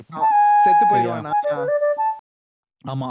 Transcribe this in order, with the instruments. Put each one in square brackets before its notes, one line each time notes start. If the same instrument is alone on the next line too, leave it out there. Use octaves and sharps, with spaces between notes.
[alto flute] A5
G#5
G#5
D5
B4
D5
D5
A5